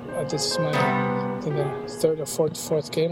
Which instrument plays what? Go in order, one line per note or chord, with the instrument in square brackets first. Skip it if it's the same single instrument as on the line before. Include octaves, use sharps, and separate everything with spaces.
[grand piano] C5
G#4
C5
[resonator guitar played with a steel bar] C3 G3 B3 [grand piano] B4
[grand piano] G4
G#4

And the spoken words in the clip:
uh, this is my I think the third or fourth fourth game.